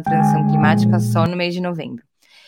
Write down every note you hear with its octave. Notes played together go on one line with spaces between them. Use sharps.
D3 G#3 G5
G#5
D3 G#3
A#2 F3 G#3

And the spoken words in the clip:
transição climática só no mês de novembro.